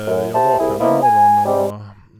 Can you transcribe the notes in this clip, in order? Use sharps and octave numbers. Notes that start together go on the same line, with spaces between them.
F#2
E4 G4 C5 E5 A5
C2 E4 G#4
F3 A#3 B3 D#4 E4
G#5
C3 G3 G#3